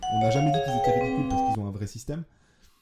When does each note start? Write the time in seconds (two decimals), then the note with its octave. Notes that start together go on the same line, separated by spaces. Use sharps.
0.03 F#5
0.21 C#5
0.36 F5
0.54 G#4
0.68 G5
0.84 B4
1.01 C4
1.31 G5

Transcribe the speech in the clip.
On n'a jamais dit qu'ils étaient ridicules parce qu'ils ont un vrai système.